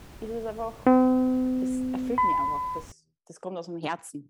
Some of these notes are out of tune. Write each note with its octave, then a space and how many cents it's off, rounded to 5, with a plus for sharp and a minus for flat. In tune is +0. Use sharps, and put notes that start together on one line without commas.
C4 -40
B5 +30